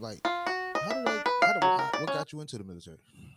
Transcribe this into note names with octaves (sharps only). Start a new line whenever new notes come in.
F4
F#4
D#5
E5
D4
B4
F5
F#3
A#4
D5
C#4